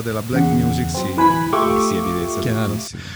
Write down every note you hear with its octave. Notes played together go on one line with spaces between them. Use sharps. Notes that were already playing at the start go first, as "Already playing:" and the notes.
E2 C#3 F#5
F#3 C4
E3 B4 G#5 B5 B6
A3 F4 G4 E5 C#6 D6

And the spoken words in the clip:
della black music si, si evidenzia Chiaro. tantissimo.